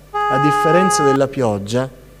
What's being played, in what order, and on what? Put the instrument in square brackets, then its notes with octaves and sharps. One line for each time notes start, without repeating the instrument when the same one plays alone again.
[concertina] G#4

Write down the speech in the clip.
a differenza della pioggia,